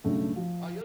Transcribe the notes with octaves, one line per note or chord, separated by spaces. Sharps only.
B1 G2 C#3 A3
F3